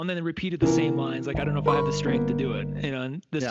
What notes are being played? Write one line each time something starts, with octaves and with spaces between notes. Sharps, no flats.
C3 E3 B3 A#4
G1
A#4 B5 C#6
A#3 B3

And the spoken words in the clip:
And then they repeated the same lines. Like I don't know if I have the strength to do it. You know, and this Yeah.